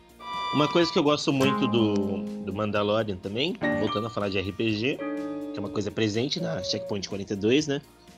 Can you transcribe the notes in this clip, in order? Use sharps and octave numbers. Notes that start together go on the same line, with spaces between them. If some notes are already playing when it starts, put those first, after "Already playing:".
B5 D6
G#3 C4
D#2 D4 A#6
D6 G7
D4 D#4 A4 C#5
C#5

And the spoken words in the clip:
Uma coisa que eu gosto muito do, do Mandalorian também, voltando a falar de RPG, que é uma coisa presente na Checkpoint 42, né?